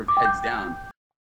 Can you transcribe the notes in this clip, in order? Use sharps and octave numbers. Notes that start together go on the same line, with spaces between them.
D6
G5
G6